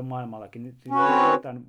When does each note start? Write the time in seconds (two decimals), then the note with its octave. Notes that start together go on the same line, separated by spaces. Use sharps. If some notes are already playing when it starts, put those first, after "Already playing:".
0.90 C#4
0.95 F#4
0.99 B4
1.04 C#5
1.08 C4